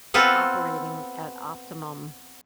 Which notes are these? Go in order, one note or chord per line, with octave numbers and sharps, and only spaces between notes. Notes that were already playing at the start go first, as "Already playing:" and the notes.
B3 C4 F4 A4 B4